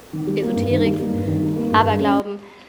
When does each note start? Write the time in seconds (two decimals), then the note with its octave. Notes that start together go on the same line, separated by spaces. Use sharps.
0.13 D#3
0.27 G3
0.42 A#3
0.56 G2
0.71 D#3
0.85 G3
0.99 A#3
1.13 G2
1.28 D#3
1.43 G3
1.56 A#3
1.71 G2
1.86 G#3
2.00 C#4